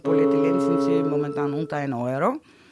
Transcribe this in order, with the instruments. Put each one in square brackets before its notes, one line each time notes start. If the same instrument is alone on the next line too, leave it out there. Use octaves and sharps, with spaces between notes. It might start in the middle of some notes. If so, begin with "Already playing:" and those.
[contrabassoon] C#3 [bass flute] A4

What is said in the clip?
Polyethylen sind Sie momentan unter 1 Euro,